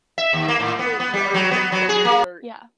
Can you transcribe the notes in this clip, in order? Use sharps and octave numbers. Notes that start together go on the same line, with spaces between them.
E5
D#2
A#3
A2
B3
B3
G3
F#3
B3
F#3
G#4
A#3